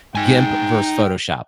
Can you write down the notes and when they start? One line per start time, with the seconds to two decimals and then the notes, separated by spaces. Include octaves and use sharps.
0.15 D#4 G5 G#5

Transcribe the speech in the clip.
GIMP versus Photoshop.